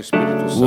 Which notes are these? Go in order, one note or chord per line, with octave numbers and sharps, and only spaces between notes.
C#3 F#3 A3 D4